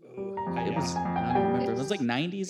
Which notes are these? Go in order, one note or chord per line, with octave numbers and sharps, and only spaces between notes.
G3
A#5
F2
G#5
F2 A#5
G#5
F2
G5
G#5
G3 G5